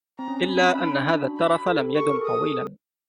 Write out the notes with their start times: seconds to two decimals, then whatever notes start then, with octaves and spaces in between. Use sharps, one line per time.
0.19 C4 A#5
0.28 C#4
0.36 C4
0.49 B5
0.73 C#4
0.78 D4
1.08 D4
1.23 F#4
1.37 B5
1.67 A4
1.81 G4
1.96 A4 C#6
2.11 A#4
2.21 G#4
2.25 A4 D#6
2.40 A4